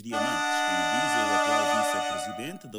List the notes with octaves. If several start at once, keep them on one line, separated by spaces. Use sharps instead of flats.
D4 D#5 F#5